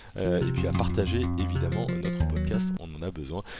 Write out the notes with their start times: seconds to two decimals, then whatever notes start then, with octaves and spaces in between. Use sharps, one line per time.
0.25 F3
0.41 C3
0.57 F2
0.74 F2
0.89 F2
1.07 F2
1.23 F2
1.39 F2
1.55 C3
1.72 F3
1.88 F3
2.04 F3
2.20 D#2
2.36 F#3
2.53 F#3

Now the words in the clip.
et puis à partager évidemment notre podcast. On en a besoin.